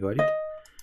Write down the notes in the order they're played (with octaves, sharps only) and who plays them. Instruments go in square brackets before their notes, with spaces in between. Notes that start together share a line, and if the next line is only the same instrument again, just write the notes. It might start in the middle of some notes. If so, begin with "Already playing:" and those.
[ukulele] D#5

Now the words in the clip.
говорит.